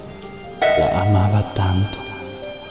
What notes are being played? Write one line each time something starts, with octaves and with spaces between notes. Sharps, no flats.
D#5 E5 F#5